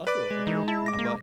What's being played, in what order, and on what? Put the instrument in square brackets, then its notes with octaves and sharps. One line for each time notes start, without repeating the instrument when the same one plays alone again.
[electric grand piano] B4 D5 D6
[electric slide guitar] G#3
[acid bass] E3 [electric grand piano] D#4
[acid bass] E4 [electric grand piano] A5
[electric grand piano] D6 A#6
[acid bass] A#3